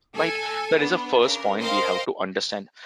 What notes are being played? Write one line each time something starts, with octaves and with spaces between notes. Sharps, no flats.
A4 G#5
B3 D4
C#3 D4 A#4
A#4 C5 D#5 F5 G5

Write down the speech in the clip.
right? That is a first point we have to understand.